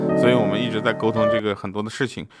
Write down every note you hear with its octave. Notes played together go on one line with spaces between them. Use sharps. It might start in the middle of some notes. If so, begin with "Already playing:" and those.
Already playing: D3 F#3 A3 C4 D#4
D#5
D5